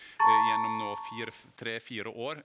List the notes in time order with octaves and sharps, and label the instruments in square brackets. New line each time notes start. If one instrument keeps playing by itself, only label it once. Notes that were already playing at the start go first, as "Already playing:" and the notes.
[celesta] A5 A#5 C#6 A6